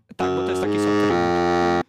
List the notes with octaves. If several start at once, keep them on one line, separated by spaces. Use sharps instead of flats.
F#2
G#2
F2